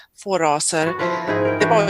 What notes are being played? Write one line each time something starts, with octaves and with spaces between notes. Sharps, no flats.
B3 F#4
F3 E4 F4 B4
G#2 D#4 E4 G#4
A#4 G5
E3 D4 F#4 G4